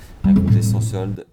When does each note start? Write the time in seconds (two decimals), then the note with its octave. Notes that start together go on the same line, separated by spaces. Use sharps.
0.24 G3
0.36 F2
0.47 A2